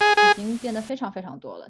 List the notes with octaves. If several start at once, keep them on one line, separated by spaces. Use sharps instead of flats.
G#4
G#4